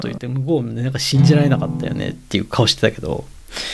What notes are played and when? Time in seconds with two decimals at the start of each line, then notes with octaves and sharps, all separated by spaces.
1.14 B2 D3 E3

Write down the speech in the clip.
と言って向こうもねなんか信じられなかったよねっていう顔してたけど。